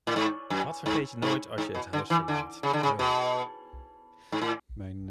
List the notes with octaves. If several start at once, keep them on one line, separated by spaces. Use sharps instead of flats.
A2
G#2
F#2
G#2
G#2
G#2
B2
D3
E3
D3
C#3
D3
C#3
B2
G#2
A2